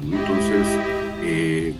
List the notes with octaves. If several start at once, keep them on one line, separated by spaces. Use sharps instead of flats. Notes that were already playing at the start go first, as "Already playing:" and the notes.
G#2 E4 G4 D#5 E5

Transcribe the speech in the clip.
entonces eh,